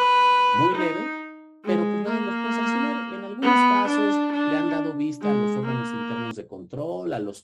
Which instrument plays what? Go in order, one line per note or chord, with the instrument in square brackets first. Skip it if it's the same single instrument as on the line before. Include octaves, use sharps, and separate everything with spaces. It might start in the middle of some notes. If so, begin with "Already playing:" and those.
Already playing: [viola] B4
D#4
G#3
A#3
B3
D4
D4
G#3
A#3